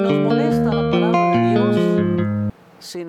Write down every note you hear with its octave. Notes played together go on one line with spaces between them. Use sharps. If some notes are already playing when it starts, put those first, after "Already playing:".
Already playing: G3
D3
A#3
D#2
A#3
F3
F4
A#2
G#3
F3
G#2
G#2